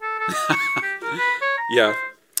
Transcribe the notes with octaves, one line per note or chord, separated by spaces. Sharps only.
A4
A4
D#5
C#6
G4
A#4
B4
C#5
A#5
C5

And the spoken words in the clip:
yeah.